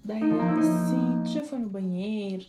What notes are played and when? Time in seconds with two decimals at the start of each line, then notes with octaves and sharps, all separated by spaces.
0.21 D#4
0.30 F3
0.39 A#3
0.48 E4
0.57 D#4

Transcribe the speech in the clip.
Daí ela assim: tu já foi no banheiro?